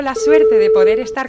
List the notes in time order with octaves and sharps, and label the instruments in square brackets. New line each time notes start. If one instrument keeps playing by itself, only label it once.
[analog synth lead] A4